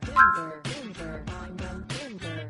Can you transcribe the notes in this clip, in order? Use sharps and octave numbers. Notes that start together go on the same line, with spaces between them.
C6 E6 F6 G6 G#6